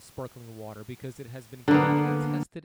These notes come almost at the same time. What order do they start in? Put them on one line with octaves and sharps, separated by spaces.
D3 A#3 B3